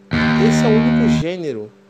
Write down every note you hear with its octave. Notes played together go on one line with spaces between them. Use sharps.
D#2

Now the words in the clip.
esse é o único gênero